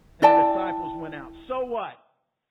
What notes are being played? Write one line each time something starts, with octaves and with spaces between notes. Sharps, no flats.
E4 D5 G5 A5